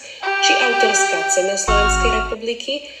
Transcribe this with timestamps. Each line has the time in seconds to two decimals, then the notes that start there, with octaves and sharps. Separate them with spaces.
0.23 G4 G5
1.68 G#1 F#4 F6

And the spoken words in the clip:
či autorská cena Slovenskej republiky